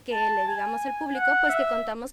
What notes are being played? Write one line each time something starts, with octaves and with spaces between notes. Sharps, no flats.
A5
G#5
F#5
E5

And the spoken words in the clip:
que le digamos al público pues que contamos